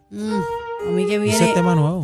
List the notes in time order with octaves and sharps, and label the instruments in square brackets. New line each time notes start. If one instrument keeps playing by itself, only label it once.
[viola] A#4
G#4
A#4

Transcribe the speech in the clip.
Mm, para mí que viene. tema nuevo.